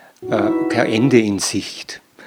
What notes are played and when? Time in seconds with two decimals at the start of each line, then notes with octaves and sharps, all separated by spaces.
0.22 F#4
0.29 D#4
0.35 E4
0.41 E5
0.47 B4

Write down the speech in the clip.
äh, kein Ende in Sicht.